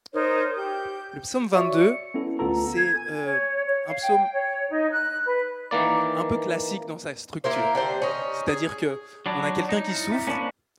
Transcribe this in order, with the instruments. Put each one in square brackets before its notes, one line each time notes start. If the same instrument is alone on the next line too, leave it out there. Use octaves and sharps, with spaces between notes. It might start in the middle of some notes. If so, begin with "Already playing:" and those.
[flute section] D#4 A#4 C5 C#5
G4 G6
[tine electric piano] F#4 C#5 D5 E5 C#6
C#7
B3 C#4 E4 A4
D2 B3 F4 A4 A#5
[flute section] G#6
G#5
C#5
C#5
F5
G5
C#5
D#4
F#6
B4
[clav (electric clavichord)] D#3 E3 A#3 D5
[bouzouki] A#3 E4 A#4 C5
D3 G4 C5
C#4 D#4
G#4
[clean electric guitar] F#3 D4 [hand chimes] B5
[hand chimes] C#5
[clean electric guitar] D#4
[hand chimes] E4 A#5 C#7
C4 E5 B6
[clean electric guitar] A#3 C#4 D4 [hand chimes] C5 B5